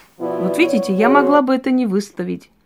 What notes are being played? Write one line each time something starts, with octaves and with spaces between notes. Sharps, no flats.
B2 F3 B3 E4 D5
C#5
E2 F#4 G#4 C5 C#5